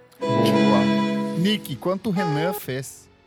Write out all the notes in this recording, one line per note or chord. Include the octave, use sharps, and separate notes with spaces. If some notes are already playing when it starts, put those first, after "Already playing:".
C#3 G#3 E4 B4
B4
G#4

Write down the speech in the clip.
Boa. Nick, quanto o Renan fez?